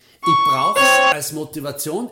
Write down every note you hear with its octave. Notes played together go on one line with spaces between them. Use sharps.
C#6
C4 C#5